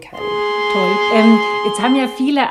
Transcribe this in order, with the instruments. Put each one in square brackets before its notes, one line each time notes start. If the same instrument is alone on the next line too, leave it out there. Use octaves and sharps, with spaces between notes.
[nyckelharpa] G#4 C6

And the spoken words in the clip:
kann. Toll. Ähm, jetzt haben ja viele